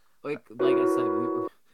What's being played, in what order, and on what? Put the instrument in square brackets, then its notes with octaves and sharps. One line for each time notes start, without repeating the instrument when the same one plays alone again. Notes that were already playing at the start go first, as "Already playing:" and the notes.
[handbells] E4 F#4 A#4 B4 C#5